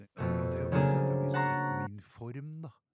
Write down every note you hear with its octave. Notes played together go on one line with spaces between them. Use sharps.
F2 B2 A3
C#3 F#3 A#3 C4 D4 G#4
F#5 A5 A#5 C6 C#6